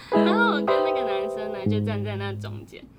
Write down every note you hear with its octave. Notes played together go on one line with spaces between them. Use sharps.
G#3 E4 G#4 B4
G4 B4 C5 E5 G5 D#6
G#2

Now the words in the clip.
然后我跟那个男生呢，就站在那中间。